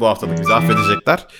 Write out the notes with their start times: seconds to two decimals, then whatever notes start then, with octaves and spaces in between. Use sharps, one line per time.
0.22 E2 E3
0.46 D6
0.57 E2 E3
0.69 E6
0.76 D6
0.84 E6